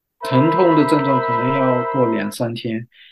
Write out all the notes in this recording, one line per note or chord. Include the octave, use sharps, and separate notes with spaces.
A#4 C5 E5 B5